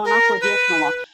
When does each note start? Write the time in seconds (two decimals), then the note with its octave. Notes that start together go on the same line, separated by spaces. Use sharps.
0.05 A#4
0.41 B4